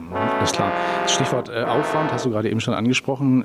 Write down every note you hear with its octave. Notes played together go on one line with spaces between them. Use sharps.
B2 A3 C#4
C2 F3 G3 G#3
A1 F2 D#3 A3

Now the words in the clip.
Alles klar. Stichwort äh, Aufwand hast du gerade eben schon angesprochen.